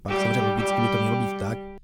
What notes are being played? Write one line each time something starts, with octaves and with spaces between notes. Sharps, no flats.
G3 G4
G3 G4